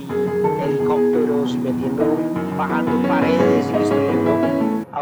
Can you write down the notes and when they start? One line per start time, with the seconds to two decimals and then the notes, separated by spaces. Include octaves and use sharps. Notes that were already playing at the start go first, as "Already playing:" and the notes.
0.09 F#2 G#4
0.26 F#2 G#4
0.44 D#3 A4
0.62 B2 G#4
0.79 E2 G#4
0.96 E2 G#4
1.13 B2 F#4
1.31 B2
1.48 E2
1.66 B2
1.82 E2
2.00 E3 D#4
2.17 E3
2.36 F#2
2.52 F#2
2.69 E3 B3
2.87 F#2 B3
3.04 E3 C#4
3.21 F#2 B3
3.39 G#2 C#4
3.57 G#2
3.74 G#2 D#4
3.91 G#2 C#4
4.09 E3 B3
4.26 E3 E4
4.43 E3 C#4
4.60 A3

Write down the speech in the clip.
helicópteros y metiendo, bajando paredes y destruyendo a